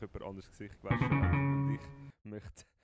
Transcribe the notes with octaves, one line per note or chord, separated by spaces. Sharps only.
A#2
B2
C#3
F2
C#3